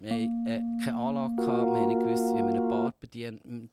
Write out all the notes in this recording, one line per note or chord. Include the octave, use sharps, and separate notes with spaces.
A#3
F4 F#4 A#4